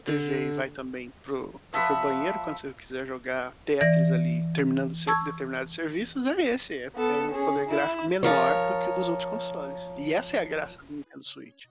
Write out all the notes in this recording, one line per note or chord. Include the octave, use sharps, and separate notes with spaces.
D3
F3 E5 F#5 B5
E3 D5 A#6
A5 C#6 E6 G#6
B3 A4
C#4 G#4
E4
F3 A#4 C#5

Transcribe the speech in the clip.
TV e vai também pro, pro seu banheiro quando você quiser jogar Tetris ali, terminando ser, determinados serviços, é esse. É, é um poder gráfico menor do que o dos outros consoles. E essa é a graça do Nintendo Switch.